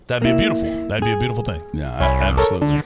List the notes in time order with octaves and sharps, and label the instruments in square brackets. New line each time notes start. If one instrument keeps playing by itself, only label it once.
[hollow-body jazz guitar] A#3 E4
G#4
[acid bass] C2 [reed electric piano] C#5 G#5 B5
[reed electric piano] A4 A#4 C#5
[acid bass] D3 [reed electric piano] D4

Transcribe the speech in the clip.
That'd be a beautiful. That'd be a beautiful thing. Yeah, absolutely.